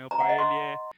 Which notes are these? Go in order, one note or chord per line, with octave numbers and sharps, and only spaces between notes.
A#5
F#5
D#5
C6